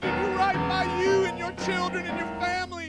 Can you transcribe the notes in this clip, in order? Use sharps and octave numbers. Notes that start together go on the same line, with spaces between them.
E1 D#2 D#3 F#3 B3
E1 E2 C#3 E3
B2 F#3 A#3
F#1 F#2 D#3
G#2 D#3 F#3 A#3 E4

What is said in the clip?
to do right by you and your children and your family.